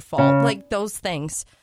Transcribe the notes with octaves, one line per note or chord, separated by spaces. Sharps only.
C#3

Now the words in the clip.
fault like those things.